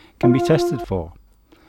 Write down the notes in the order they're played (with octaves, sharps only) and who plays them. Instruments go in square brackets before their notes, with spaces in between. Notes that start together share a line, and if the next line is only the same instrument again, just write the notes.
[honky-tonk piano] F4